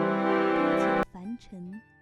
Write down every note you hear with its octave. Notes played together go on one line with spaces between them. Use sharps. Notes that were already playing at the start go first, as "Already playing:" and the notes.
Already playing: E3 G3 C4
G4